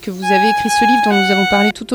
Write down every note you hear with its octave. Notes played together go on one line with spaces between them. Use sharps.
G#5
G#5
F#5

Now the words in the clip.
que vous avez écrit ce livre dont nous avons parlé tout